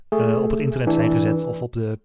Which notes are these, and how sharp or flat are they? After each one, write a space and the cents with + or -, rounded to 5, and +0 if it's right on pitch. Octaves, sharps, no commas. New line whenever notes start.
A3 +0 G#4 +0
E3 -10 D4 +0